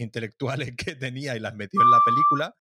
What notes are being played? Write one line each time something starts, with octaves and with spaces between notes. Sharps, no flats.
D6